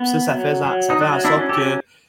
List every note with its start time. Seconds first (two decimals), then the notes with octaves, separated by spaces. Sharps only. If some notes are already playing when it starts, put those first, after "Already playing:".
Already playing: B3
0.28 F#3
0.64 F#3
0.90 D#4
1.01 F#3 D4
1.25 D4 E4
1.37 C#4
1.49 G4 A4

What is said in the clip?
Puis ça, ça fait, en- ça fait en sorte que